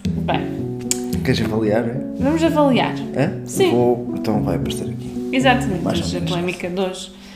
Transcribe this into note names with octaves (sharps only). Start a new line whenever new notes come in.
E2
C#3 F#3 C#4 E4
B2
B3 F#4
E2
B2 A3 E4
B2
A3 C#4
E2
E3 C#4 E4
C#3
A3 F#4
B2
F#3 C#4 E4
B2
B3 E4
C#2
B2 A3 F#4
B2
B3 F#4
C#2
C#3 E3 C#4 E4
E2
E3 C#4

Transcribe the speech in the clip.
Bem, Queres avaliar, é? vamos avaliar. é? Sim. Vou, então vai aparecer aqui. Exatamente, Mais hoje a polémica de hoje,